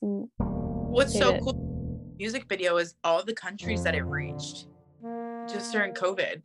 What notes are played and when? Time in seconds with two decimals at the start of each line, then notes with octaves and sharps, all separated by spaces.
0.39 E1 D2 G3 A#3
3.63 F2
4.07 D3
5.03 A#3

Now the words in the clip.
And What's so did. cool music video is all the countries that it reached just during COVID.